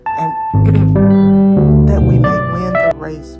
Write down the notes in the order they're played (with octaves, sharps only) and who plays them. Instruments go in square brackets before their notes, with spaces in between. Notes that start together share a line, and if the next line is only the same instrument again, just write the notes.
[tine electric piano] A5
G#1
G3
D2
B1
D5
E5